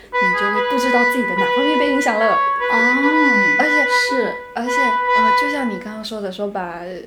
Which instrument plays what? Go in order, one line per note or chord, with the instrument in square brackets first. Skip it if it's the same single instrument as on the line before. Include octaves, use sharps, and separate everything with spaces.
[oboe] B4
G#4
B4
B4
C#5
B4
B4
B4
B4